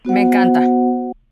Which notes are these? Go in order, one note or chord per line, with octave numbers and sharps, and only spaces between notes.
B3 F#4 C5 F#5